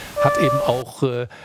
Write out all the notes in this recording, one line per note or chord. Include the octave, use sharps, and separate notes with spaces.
D5